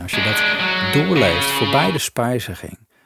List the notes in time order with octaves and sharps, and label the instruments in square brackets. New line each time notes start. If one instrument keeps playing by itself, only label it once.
[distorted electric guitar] G#3 D4
F#3
C#3